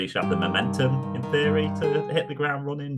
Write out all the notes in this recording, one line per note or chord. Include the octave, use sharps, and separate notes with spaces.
G2 G4
D#3
G2
D#3
G2
D#3
G2
D#3
G#4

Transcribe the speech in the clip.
you should have the momentum in theory to hit the ground running.